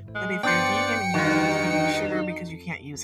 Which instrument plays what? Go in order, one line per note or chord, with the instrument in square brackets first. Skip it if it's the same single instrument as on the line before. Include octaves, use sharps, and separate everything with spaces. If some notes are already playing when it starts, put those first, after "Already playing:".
[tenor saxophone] G#3
[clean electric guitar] B3 D4 C5 [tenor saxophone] D5 [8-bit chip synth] G5 C#7
[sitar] G2 D#3 [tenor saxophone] D#4 [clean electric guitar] F#4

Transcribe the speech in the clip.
but if you're vegan and you need to use vegan sugar because you can't use